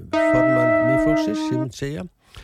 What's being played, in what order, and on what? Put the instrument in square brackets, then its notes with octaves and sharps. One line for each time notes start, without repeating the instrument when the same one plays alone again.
[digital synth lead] D#4 [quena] E5